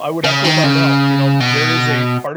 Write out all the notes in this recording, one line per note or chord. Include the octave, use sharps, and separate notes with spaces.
C#3
D#3
C#3
B2